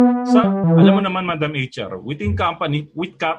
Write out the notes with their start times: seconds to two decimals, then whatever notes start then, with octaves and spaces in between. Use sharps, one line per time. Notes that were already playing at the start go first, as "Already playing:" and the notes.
Already playing: B3
0.44 G3
0.64 E3
0.82 G3